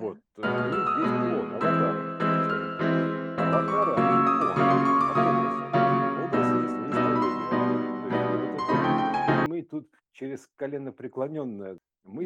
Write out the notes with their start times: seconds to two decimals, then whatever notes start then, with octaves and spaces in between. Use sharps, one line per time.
0.43 B2 G#3 B3 F6
0.58 F6
0.72 E6
0.87 D#6
1.02 B2 G#3 B3 D#6
1.61 E3 G#3 C4 E4 E6
2.20 E3 G#3 C4 E4 E6
2.49 F6
2.79 E3 G#3 C4 E4
3.38 E3 G#3 C4 E4 E6
3.53 D6
3.68 C#6
3.82 D6
3.96 C#3 F#3 A#3 C#4 F4 E6
4.12 E6
4.27 D#6
4.41 D6
4.56 C#3 F#3 A#3 C#4 F4 C#6
4.70 C6
4.85 C#6
5.01 D6
5.15 C#3 F#3 A#3 C#4 F4 D#6
5.73 C#3 F#3 A#3 C#4 F4
6.33 B2 G3 B3 D#4 E6
6.92 B2 G3 B3 D#4 E6
7.15 B5
7.22 C6
7.51 B2 G3 B3 D#4
8.10 B2 G3 B3 D#4
8.58 C6
8.68 C#3 F3 A3 C4 D#4 B5
8.84 G5
8.98 G5
9.14 G#5
9.28 C#3 F3 A3 C4 D#4